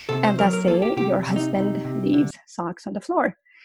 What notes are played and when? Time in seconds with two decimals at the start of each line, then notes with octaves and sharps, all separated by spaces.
0.09 C3 A4
0.24 C5
0.38 F#3 A#4
0.53 A#4
0.67 A#3 A4
0.82 G4
0.96 C3 G4
1.27 C3
1.36 D#4
1.55 C3 D#4
1.84 C3
2.14 D3